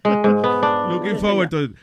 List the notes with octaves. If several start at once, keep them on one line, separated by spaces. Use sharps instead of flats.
G#3
G#2
B3
D4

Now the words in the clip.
Looking forward to it.